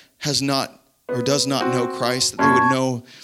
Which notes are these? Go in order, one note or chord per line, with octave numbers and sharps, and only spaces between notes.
B3
C4 F#4
F#2 A#2 A5 C#6 G#6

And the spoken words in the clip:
has not or does not know Christ, that they would know